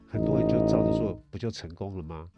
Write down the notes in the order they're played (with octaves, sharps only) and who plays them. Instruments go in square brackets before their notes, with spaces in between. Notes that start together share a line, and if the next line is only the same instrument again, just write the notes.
[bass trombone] A1 [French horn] D#4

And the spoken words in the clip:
很多人就照着做，不就成功了吗？